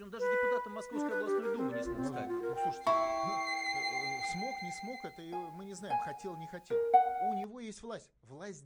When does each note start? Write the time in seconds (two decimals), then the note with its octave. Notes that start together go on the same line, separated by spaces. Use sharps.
0.19 B4
0.93 D4
1.10 B4
1.25 G4
1.43 A#4
1.58 C4
1.71 D5
1.85 F4
1.96 C4
2.13 F#5
2.28 F4
2.42 A#4
2.55 G5
2.87 E4 G5 C#6 C7
5.32 G#5
5.90 G#5
6.70 A#4
6.94 F#5